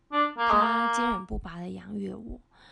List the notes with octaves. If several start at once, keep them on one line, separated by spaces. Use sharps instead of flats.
D4
A#3
G#3
A#3